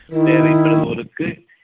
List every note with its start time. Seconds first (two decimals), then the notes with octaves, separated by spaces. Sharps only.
0.12 D#3 E4